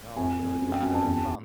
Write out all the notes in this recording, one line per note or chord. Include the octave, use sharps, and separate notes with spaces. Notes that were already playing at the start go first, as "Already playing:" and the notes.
F2 G#5
F2
F#2
G5
F#2 G#5
A5
E2